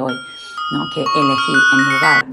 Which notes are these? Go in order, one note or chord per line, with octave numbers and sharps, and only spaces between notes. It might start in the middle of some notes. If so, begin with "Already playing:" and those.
F6
D#6
C#6
D#6
F6
F#6
A#6
C#7
B6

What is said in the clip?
hoy, ¿no? Que elegí en lugar